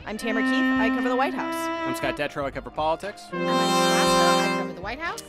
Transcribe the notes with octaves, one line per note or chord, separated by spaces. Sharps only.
C4
E4
F3 G3 C4 C5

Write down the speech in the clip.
I'm Tamara Keith. I cover the White House. I'm Scott Detrow. I cover politics. I'm Ayesha Rascoe. I cover the White House.